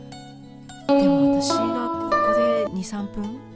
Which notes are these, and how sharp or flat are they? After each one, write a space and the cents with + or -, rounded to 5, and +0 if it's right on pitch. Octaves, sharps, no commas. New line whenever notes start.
C#4 +15
E4 +15
D5 +20